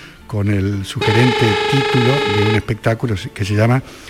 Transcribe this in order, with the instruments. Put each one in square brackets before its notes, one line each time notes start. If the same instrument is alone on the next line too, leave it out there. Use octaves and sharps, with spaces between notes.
[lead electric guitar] G#4 A4